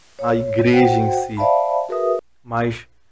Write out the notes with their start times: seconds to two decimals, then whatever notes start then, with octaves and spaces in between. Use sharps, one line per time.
0.19 C#5
0.73 F#4 C5 F#5 G5
1.37 C5 D5 E5 F5 A5 B5
1.89 F#4 G#4 A#4 B4 E5 D#6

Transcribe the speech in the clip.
a igreja em si, mas